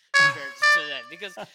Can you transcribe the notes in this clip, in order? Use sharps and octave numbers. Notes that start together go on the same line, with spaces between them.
C#5
D5